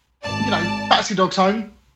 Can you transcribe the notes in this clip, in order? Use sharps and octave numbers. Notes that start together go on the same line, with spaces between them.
G#1 D5 A5